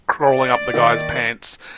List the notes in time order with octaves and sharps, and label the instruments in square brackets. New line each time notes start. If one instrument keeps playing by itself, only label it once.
[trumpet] D5
[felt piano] D#3 A#3 D#4